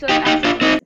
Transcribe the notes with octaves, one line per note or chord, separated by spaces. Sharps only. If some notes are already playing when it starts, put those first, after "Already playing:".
D#4 G4
D#4 G4
D4 F4
C4 D#4